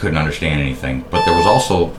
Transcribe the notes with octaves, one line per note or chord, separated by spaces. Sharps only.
A5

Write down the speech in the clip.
couldn't understand anything, but there was also